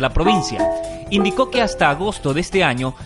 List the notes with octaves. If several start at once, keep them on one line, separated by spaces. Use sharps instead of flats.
E4 G#4 F#5 A5 C#6
E4 E5
F#4 A4 G5
C5
G5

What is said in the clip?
la provincia. Indicó que hasta agosto de este año